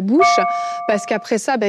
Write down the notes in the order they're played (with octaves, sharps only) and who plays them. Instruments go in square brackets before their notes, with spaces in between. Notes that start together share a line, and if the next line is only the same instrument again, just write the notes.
[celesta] F5 D6 C#7